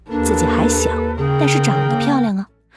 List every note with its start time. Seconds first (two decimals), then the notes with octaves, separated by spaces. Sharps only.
0.11 D#2 A#3 D4 A4 B4
1.18 C#3 G#4 A#4 G5
1.86 A#3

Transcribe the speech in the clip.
自己还小，但是长得漂亮啊。